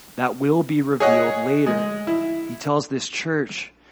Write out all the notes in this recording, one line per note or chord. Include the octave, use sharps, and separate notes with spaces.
G#4 C#5 D#5 F#5
G#3
E4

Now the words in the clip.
that will be revealed later. He tells this church,